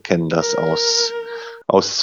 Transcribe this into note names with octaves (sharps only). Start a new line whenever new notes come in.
A#4